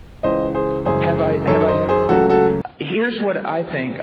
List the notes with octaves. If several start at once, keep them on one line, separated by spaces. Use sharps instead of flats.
C#2 C#3 E3 C5 D#5
G#4 C5
F#2 C#3 E3 G#3 G#4 C5
F#2 D#3 F#3 A4 C#5
C5 D#5
G#4 C5
C#2 C#3 F#3 A3 F#4 A4
F#4 A4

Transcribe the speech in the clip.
Have I, have I, here's what I think.